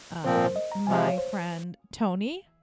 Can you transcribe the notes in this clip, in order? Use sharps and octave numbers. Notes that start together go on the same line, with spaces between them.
A#2 F3 C4 C5
A#4
C5
D#5
A#5
C3 F3 G#3 G#5
F5
C#5
C5